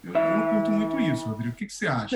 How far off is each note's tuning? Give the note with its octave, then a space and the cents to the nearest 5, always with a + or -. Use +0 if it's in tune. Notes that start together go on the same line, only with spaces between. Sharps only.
E3 -30 E5 +5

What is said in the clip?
eu, eu não curto muito isso, Rodrigo. O que, que você acha?